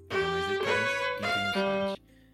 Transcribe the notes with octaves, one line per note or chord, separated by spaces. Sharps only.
G4
B4 C#5
F5
G3